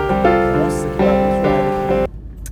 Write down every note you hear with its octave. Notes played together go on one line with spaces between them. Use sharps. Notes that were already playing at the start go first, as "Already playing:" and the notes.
Already playing: D3 G4 A#4
G3 C4
F4 A4
D3
G3 C4
D3 G4
G3 C4